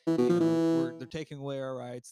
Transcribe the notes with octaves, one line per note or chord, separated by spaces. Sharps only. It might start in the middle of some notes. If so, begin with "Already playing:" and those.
E3
B2
F3
E3